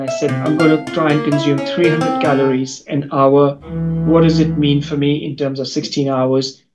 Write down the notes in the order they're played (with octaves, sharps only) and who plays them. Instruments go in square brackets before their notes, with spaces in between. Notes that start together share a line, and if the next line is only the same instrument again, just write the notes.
[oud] E5
C3
G4
F5
F4
A#3
E4
C#4
A#3
C4
D3
[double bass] D2 E3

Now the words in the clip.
I said, I'm going to try and consume 300 calories an hour. What does it mean for me in terms of 16 hours?